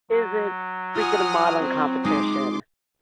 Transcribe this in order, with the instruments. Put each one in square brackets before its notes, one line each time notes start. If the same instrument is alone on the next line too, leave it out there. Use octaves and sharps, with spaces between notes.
[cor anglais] F#3
[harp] F4 G#5 [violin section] F#5 D#6 F6
[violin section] C4
[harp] G#3 D#4 G#4 [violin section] C6 D6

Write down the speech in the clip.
isn't freaking a modeling competition.